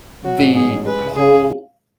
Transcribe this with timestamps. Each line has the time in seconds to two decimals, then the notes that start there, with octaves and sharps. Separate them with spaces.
0.24 F#3 F#4
0.39 A1
0.55 G#2 G#4
0.70 A1
0.85 G#3 B4
1.00 C#2
1.16 C#3 G#4
1.31 C#4